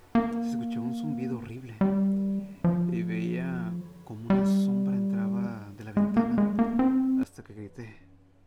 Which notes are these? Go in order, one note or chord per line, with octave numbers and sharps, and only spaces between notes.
A#3
G3
F3
G3
G#3
A#3
G#3
A#3
C4